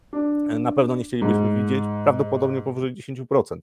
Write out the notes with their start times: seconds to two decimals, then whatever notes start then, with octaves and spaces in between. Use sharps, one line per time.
0.13 D4
1.22 G#2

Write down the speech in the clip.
na pewno nie chcielibyśmy widzieć, prawdopodobnie powyżej 10%.